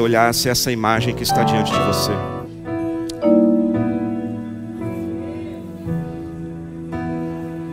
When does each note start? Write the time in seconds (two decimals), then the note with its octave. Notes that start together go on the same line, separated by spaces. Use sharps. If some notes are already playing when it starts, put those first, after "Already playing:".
0.93 B1
1.29 D3 G3 A3 G5
1.71 F#1 B3 C#5 D5 E5
3.22 G3 A#3 D#4 E4 D5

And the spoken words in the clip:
olhasse essa imagem que está diante de você.